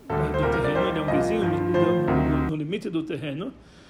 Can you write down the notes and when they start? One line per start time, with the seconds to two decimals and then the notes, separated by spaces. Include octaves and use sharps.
0.10 D2 D3 G3 A4
0.34 C5
0.43 C2 A#2 G3 A#4
0.53 A#4
0.64 D5
0.75 D#2 D#3 G3 C5
1.08 C2 A#2 F3 D#5
1.41 G2 F3
1.74 A2 F3 C5
2.08 D2 C3 D#3